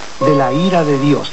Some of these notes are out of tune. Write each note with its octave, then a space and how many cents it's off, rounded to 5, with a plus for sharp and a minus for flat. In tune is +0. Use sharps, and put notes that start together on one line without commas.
C#5 -35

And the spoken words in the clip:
de la ira de Dios.